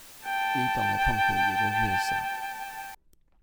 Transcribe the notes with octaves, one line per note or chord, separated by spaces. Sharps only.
G5 A5